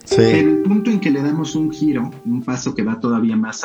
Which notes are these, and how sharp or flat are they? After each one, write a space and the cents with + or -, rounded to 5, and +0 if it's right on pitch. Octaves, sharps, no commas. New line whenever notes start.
G4 -5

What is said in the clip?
Pero el punto en que le damos un giro, un paso que va todavía más